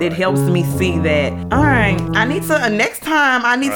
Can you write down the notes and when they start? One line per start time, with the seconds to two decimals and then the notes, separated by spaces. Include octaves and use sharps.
0.24 C#3
0.70 F2
1.51 A#1 E2
1.82 E3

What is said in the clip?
It helps me see that, all right, I need to, uh, next time, I need